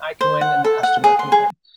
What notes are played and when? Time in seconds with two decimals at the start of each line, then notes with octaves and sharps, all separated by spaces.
0.21 C5
0.41 F#5
0.64 A4
0.83 F#5
1.04 G#4
1.19 C6
1.32 G#4